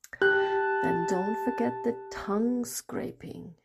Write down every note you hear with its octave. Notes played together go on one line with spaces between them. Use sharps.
G4 A5 F#6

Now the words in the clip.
Then don't forget the tongue scraping.